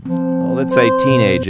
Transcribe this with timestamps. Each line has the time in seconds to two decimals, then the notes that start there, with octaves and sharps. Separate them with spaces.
0.05 F3 C4
0.71 C5
1.10 B2